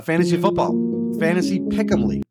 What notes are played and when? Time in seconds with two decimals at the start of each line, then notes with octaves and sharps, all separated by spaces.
0.18 F3
0.44 F3
0.68 A#3
0.92 A#3
1.18 G#3
1.42 C#4
1.66 G#3
1.91 C#2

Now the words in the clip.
fantasy football, fantasy pick'em league.